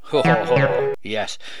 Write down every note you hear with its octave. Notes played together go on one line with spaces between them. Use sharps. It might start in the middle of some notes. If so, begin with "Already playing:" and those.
E5
E3 F#5
B4
C#3 C#5
B4
G#4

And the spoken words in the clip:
Ho ho ho. Yes.